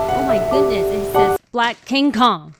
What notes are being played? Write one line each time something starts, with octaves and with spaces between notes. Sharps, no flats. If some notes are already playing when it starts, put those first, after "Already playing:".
Already playing: G4 D5 E5 A5 D6
F#5
E5
G4 D5 A5 D6
G4 D5 F#5 A5 D6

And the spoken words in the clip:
Oh my goodness, it says Black King Kong.